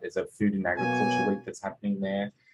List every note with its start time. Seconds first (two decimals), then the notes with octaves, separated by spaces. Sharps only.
0.78 B2 F#3 A#3 C#5 G#5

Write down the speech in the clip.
There's a Food and Agriculture Week that's happening there.